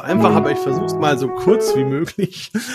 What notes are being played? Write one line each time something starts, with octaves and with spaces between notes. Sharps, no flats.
E4
G#4
F#4
E4
F#4
G#2 E3 F#4
F#4
A3 A4
G#3 G#4